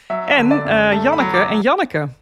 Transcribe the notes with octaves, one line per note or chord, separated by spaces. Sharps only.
F#3 E5
D3
D5
F#2
A3 A5
B5
F#3
D6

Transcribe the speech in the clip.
En uh, Janneke en Janneke.